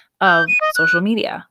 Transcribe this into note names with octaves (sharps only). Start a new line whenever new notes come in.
G6
D#7
D#5
F#6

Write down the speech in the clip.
of social media.